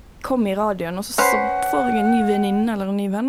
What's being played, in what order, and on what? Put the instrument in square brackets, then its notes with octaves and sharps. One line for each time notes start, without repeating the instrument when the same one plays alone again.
[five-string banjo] C#4 B4 C5 [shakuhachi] F#5